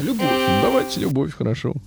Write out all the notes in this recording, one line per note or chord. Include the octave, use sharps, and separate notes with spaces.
C4 G4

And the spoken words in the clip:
Любовь. давайте любовь, хорошо.